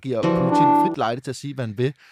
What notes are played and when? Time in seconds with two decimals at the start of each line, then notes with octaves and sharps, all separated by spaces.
0.23 E3 F3 G3 F#4
0.51 D4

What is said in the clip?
giver Putin frit lejde til at sige, hvad han vil,